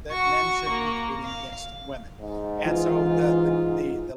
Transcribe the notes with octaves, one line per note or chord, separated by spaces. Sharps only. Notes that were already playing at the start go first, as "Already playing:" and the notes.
F#4 C#6
A#3
F5
G#2
E3 F4